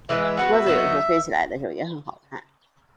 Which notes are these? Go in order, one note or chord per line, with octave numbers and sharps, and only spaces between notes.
E3 G#3 B3 E5
E5
B3 F#4 B4 F#5
E5
F#3 B3 D#4 F#4